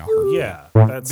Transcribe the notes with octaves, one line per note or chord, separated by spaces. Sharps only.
A4
G4
A2